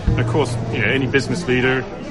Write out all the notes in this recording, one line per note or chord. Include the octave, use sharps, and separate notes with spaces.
A#2 D#3